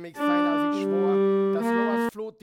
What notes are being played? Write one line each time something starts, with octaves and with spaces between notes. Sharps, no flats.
D4
G3
A#3